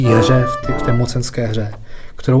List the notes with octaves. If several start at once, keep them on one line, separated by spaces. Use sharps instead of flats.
G2 E3 G3 B3 E4 D5
E2 D3 G3 E5
E5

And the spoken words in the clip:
hře, v, tý, v té mocenské hře, kterou